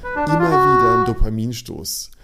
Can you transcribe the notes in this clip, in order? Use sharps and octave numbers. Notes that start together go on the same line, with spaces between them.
B4
D4
D4
F4
F#4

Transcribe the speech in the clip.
immer wieder einen Dopaminstoß.